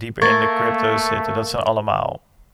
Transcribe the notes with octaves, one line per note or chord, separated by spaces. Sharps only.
A3 A#3 C#6 G#6 A6